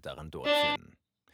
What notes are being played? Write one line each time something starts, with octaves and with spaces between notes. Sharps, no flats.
D4